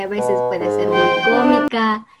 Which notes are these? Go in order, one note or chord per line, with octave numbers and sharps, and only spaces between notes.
B2
G#2
C5 G5
C3 D4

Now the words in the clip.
a veces puede ser muy cómica.